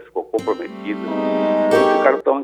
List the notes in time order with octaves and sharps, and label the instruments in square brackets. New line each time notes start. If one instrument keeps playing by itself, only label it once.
[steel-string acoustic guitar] C4
[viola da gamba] G3 A3
[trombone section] B3 D#4 G#4
[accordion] G#3
[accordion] G4 [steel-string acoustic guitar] A4 A#4 C#5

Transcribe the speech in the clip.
ficou comprometida. Como ficaram tão